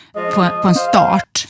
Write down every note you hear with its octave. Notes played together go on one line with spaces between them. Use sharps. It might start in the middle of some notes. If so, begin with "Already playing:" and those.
F3 G#3 D#5
C5 F5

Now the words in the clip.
på, på en start.